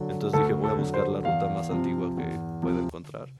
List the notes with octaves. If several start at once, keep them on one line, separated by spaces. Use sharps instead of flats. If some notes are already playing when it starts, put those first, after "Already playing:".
Already playing: D3 F#3
D2 A4
A4
D3 F#3
C5
E2 F5
C3 F3
E2
C3 F3